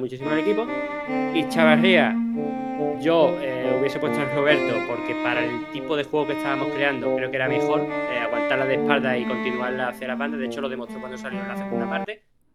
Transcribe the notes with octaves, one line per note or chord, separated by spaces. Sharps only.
A#2 D#4
C3 D4
D3 C4
A#3
D3 C4
D3
F3 D#4
C3 D4
A#2 D4
C3 F4
D#4
D3
C3
D#4
D3
C3
D3 D#4
D4
D4
D3 A#3
A3
C3
A#3
A#2
A3
G3
A#2 G3